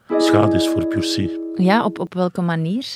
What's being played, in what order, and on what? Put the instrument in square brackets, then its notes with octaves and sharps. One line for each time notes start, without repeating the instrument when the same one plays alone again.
[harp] E4 G#4 D5 D#5